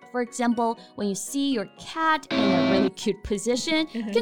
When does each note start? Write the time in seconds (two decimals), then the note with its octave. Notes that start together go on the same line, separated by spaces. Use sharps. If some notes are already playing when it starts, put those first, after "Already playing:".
2.32 D#2 C3 E4 C#5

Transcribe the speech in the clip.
for example, when you see your cat in a really cute position, you can mm-hmm.